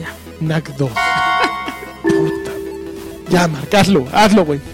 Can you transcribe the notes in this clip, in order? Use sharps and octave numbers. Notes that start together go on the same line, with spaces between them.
F5 F#5 A#5 C6 C#6
E4 G4 A6